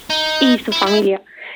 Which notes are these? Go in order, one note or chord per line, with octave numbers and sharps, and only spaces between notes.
D#4
E4
E4